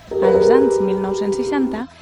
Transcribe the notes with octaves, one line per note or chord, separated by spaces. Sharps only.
G4 A#4
B4
G#4 A#4
C4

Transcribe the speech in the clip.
Als anys 1960,